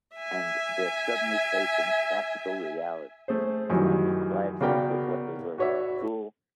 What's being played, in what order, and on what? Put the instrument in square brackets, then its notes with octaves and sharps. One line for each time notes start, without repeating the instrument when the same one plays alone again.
[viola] E5 G#5
[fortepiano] A3 G#4 C5
F#2 D#3 E3 F#3 G3
C#3 B3 F#4 A#4 D5 G5
F#4 B4 C#5 D5 E5